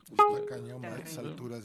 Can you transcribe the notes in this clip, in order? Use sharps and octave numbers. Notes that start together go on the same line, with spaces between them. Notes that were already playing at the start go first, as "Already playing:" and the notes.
G#4